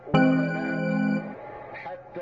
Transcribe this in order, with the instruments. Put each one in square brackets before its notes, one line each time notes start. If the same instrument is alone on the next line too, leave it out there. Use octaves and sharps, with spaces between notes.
[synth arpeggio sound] E3 G#3 C4 F#6 D7